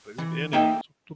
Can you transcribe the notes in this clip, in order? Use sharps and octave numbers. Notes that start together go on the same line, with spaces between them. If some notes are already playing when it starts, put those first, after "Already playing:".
E3
A#3 D#4 E5 G5